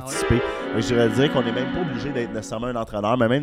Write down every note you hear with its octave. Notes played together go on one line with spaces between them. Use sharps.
E4 G4 G#4 A#4 C5 D5
E3 F#3 B3 C#4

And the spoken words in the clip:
participer. Fait que je dirais qu'on n'est même pas obligé d'être nécessairement un entraîneur, mais même